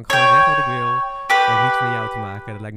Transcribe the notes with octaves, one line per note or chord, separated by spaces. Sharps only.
C#5 G5
G4 B4